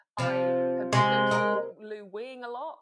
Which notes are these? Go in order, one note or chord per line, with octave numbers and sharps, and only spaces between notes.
C3 F3
C3 G#3
A#4 D#5